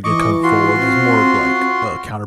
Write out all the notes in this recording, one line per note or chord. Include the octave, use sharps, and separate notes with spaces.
E3 D#5 C#6 D6
F4 F#4 C6
C4